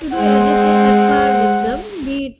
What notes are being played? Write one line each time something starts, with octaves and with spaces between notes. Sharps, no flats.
G#3 C4 F#5